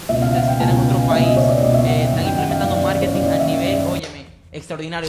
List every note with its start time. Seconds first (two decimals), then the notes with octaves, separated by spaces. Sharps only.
0.09 C#2 E5
0.12 B2
0.22 F5
0.35 F#5
0.48 G5
0.60 C#2 B2 G#5
1.11 C#2 B2 E5
1.24 D#5
1.37 C#5
1.49 D5
1.62 C#2 B2 D#5
1.74 E5
1.87 F#5
1.99 G5
2.13 F#2 D#3
2.25 G5
2.38 F#5
2.51 F5
2.64 F#2 D#3 D5
2.76 D5
2.89 D5
3.02 C#5
3.14 F#2 D#3 D5
3.26 D#5
3.40 E5
3.64 F#2 D#3 D5